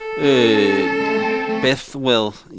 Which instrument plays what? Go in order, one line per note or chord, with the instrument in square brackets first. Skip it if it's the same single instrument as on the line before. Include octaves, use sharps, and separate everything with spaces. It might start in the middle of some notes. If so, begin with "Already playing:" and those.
Already playing: [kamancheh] A4
[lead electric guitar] C#4
G#3
A3
C4
A3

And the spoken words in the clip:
øh, Bethwell